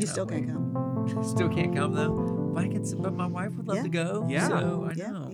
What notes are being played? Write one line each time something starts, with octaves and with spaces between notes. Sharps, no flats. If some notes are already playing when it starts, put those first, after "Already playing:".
A2
A3
B2 B3
C3 F3 C4
C3 C4
A2 A3
A3
F3 A3
F3 F4
A2 G3 G4
A3 A4
F3 B3 B4
D3 D4
A2
F3
C3
E3
C3 E3 E4
F3 F4
E3 G3 G4